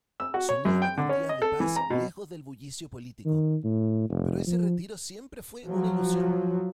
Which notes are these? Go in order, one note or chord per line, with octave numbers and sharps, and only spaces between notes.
E6
F#4
C#5
F#2
G5
D3
C#4
D#5
A4
E3
A#5
B2
D#3
A2
F1
F3
F3 F#3